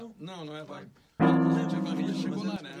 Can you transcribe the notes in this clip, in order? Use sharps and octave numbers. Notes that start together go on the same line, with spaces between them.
E3 F#3 G3 C4 D#4 E4